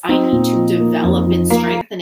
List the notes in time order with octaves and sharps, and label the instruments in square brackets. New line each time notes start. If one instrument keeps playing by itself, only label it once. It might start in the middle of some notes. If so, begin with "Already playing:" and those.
[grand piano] C4 [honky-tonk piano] D#4
[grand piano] A#2
F3
A#3
F2
F3
[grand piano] F3 [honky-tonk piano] A#3